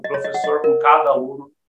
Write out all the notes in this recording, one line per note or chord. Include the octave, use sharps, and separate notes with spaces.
D#5
C#5
D#5
F#5
D#5
A#4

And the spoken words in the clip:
professor com cada aluno.